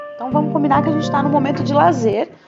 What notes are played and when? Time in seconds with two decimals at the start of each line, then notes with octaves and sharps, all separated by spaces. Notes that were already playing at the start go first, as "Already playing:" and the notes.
Already playing: D5
0.32 D3 G3 A#3
0.74 A#2 F#3 A#3 D5
0.88 D5
1.03 C5
1.17 D#3 F#3 A#3
1.60 A#2 G3 A#3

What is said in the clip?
Então vamos combinar que a gente está no momento de lazer